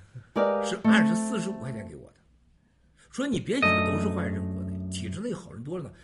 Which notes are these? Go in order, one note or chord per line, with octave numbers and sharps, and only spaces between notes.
G#3 G4 A#4 B4 D5 F5
A3 C4
F#2 A3 D4 D#5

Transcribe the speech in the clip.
是按时四十五块钱给我的。说你别以为都是坏人，国内体制内好人多着呢。